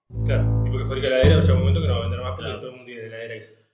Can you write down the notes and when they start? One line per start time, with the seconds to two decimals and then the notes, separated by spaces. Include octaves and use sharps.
0.13 A1
1.23 F1 F#2 E3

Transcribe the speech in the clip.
Claro, el tipo que fabrica heladera llega un momento que no va a vender más porque Claro. todo el mundo tiene heladera esa.